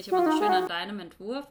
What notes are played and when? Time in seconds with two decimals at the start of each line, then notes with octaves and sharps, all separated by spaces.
0.12 F#4
0.19 F4
0.26 D#4
0.40 G#4
0.49 F#4